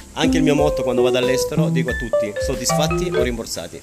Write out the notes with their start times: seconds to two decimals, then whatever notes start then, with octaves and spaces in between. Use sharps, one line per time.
0.24 C4
0.58 C5
0.98 F#4
1.23 B4
1.57 E3
1.88 A6
2.13 D5
2.36 C5
2.69 E3 E5 G5
2.91 F4
3.12 F#4 A4 D#5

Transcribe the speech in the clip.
Anche il mio motto quando vado all'estero dico a tutti: soddisfatti o rimborsati.